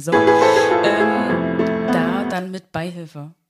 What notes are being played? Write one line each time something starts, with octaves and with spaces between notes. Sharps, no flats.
A2 E3 G#4 B4
G#4 B4
A4 C5
G#4 B4
F4 A4
E4 G#4
E4 G#4
B3
F2 C3 E3 A3
A3
B3